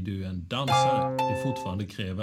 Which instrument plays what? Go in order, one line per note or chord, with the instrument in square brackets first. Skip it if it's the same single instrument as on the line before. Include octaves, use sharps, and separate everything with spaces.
[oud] C3 [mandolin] F5 G#5 D6
[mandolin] A5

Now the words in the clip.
du en dansare. Det fortfarande kräver